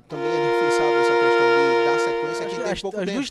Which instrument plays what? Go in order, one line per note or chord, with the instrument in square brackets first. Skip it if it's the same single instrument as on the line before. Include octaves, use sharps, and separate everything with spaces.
[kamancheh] F4 A#4